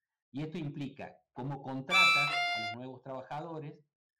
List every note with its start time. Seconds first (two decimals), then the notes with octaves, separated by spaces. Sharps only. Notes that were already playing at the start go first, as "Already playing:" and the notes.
1.91 D6 E6
2.29 F5